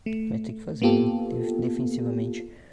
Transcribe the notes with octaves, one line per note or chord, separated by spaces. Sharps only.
A3
A#3 B3 F4 G4 A4